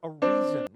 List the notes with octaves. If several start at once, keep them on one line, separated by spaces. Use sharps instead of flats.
C4 D4